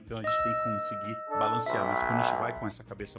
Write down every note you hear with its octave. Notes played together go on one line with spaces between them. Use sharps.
D#5 E6
D4 A4
B1 E5 B6